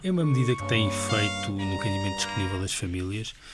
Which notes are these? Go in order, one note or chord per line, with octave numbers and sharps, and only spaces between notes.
D3 C#6
G2 C#3 A#3 B4
F5
D5 F#5 A#5
A#3 A#4 B5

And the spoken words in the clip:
É uma medida que tem efeito no rendimento disponível das famílias